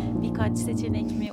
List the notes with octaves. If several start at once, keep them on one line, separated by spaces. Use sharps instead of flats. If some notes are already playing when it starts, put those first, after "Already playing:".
Already playing: A#1 G#2
F3
A#1
G#2
A#1